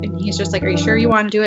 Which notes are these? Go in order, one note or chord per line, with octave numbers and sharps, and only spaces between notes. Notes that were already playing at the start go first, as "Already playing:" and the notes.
Already playing: F#2 E3
F#2 E3 D4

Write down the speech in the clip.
And he's just like, Are you sure you want to do it?